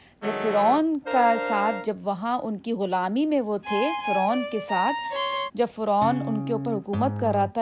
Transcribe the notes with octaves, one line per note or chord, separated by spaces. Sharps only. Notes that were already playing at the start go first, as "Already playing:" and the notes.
D#3 F#3 G#3 A3
D4 A#4 C5 F5
G#5 C6
G#5
D5
A#5
C#5 C6
C#3
G#2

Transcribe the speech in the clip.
جب فرعون کا ساتھ، جب وہاں ان کی غلامی میں وہ تھے، فرعون کے ساتھ، جب فرعون ان کے اوپر حکومت کر رہا تھا